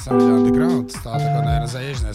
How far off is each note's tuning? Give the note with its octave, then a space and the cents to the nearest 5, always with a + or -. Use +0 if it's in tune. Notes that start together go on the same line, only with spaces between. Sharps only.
B3 +0 G4 +10
D3 +0 F5 -5